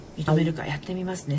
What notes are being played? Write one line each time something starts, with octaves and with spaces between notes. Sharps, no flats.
D#3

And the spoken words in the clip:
認めるかやってみますね。